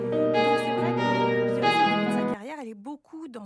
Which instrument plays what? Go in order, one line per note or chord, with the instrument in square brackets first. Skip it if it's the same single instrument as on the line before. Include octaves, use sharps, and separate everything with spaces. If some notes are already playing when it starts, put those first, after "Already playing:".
Already playing: [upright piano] B2 G3 A#3
D#4
[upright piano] A#3 [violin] G#4
[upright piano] A#3
B2
[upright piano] G3 [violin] A#4
[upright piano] A#3
G3
[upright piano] E3 [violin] G#4
[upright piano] G#3
B3